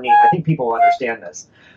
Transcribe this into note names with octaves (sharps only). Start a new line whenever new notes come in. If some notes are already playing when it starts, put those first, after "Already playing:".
G#5
F5